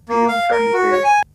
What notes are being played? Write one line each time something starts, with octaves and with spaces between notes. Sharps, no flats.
A#3
F5
A#4
F#4
C#5
G#5